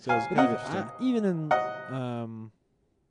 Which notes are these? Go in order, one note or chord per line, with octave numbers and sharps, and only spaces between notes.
F5 G#5
D#5 F#5
D#5 F#5